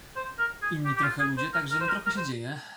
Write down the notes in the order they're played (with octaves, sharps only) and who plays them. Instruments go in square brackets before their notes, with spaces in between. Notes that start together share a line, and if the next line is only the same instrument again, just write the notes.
[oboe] C5
A#4
G#4
G4
G4
F4
G#4
C5
A#4
A#4
C5
A#4
A#4
C5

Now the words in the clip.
inni trochę ludzie, także no trochę się dzieje.